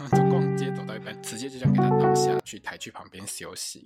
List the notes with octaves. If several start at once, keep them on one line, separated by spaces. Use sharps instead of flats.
C#3 F#3 C#4 G4
C#3 G3 B3
F#4
A4
F#4